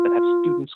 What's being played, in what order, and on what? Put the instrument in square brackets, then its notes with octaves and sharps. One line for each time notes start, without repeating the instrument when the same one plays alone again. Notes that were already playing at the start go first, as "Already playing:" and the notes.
Already playing: [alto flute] F4